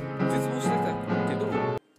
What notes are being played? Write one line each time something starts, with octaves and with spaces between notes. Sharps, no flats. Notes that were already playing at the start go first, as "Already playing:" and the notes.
Already playing: C#3 E3 G#3 C4 A4
C#3 E3 G#3 C4
A2 F3 G#3 B3 G#4
A2 F3 G#3 B3
B2 G#3 C#4 A4